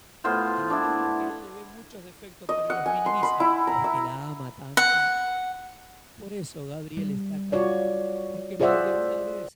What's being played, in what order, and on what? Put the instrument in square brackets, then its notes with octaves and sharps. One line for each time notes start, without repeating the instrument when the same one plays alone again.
[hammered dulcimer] A2 B3 F4 C5
D4 E4
[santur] D#5
F#5
G#5
C6
B5
E4
A#5
E5
[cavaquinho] F#5
[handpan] G3
F4 F#4 C#5 D5
F4 G#4 C5 D5 E5 F#5